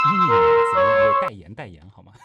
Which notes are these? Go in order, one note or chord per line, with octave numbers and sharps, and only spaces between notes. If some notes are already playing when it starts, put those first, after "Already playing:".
Already playing: C6 E6
A#4
C#5